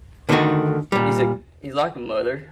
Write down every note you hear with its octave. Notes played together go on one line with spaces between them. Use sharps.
D3 D#3 A3 C4 D#4 F#4
A#2 G3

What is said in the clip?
He's a He's like a mother.